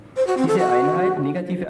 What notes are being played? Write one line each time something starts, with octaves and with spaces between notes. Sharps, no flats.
C5
F#4
C4
A4
F#4